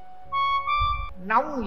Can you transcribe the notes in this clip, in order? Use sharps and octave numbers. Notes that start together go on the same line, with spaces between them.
C#6
D6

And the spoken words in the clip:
nóng